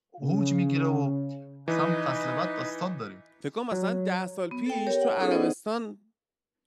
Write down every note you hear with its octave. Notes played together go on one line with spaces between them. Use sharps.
C#3
E3 D#4 B4
F#3
B3
A4 G5
G4 A#4 C#5
F#5
B3 C#4 D#4 F4 G#4 A4
B3 D#4 C5 D5 D#5 F#5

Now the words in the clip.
هوج می‌گیره و اصلا فصل بعد داستان داریم. فکر کنم مثلا ده سال پیش تو عربستان